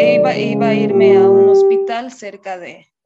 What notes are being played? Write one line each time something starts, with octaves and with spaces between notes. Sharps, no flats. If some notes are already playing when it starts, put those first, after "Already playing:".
Already playing: C3 D#3 F#3 A3 D5
C#3 E3 G#3
A#2 G3 G4